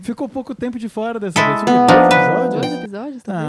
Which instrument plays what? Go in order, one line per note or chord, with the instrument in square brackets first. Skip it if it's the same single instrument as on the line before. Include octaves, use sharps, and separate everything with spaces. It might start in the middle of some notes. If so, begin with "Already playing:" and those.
[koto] G#3 E4 A4
[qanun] B3
[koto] F3 D4 D#4
B4
[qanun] G5